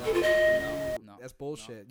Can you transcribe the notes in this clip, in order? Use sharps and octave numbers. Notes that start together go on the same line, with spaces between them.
A4
F4
D#5